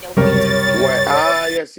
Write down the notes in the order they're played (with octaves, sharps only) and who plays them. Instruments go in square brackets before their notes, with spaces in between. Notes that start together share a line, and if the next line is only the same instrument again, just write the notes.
[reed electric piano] C#2 F#2 C3 [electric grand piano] G3 A#4 [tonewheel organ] C#5 [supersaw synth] A6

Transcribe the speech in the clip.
they're waiting for you. Well, ah, yes,